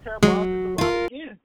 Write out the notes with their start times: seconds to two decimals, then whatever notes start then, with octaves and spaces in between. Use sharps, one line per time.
0.23 F#3 G#3
0.78 F4 A#4